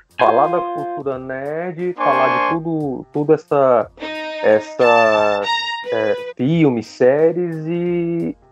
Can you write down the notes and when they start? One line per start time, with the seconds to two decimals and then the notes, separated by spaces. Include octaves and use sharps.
0.19 F4 C5 G#5
1.99 A#3 D4 C5 G#5 C6 C#6
4.00 D#4
4.80 A5
5.44 A#5
5.84 B4